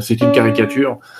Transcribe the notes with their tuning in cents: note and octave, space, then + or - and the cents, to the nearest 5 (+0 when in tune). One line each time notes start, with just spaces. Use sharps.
C#4 +45